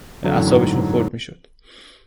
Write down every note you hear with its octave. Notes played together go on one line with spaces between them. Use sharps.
D3 F#3
F#2 A2
G#2